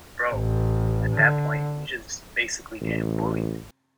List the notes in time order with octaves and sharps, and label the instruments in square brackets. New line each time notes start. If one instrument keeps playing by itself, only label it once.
[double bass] A1
D3
[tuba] A1